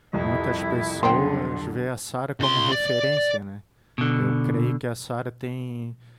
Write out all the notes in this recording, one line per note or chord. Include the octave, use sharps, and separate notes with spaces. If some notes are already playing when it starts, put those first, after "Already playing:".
C2 F2 E4
D3 F#3 B3 C5 G5 C6
C#2 C6
D5
B2 D3